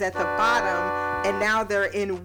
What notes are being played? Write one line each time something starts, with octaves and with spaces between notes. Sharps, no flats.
D4 F#4 B4 D5